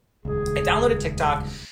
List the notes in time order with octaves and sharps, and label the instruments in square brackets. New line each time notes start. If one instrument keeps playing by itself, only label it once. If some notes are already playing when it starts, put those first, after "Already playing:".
[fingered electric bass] D#1 C#2 [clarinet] G#4